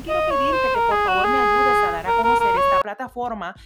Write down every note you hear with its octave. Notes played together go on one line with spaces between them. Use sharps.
D#5
C#5
C5
A#4
G#4
F#4
G#4
A#4
A#4
A#4
C#5